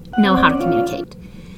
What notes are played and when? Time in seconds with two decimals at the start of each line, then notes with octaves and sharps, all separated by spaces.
0.13 F#5
0.25 C4
0.37 D5
0.48 C#4
0.60 F4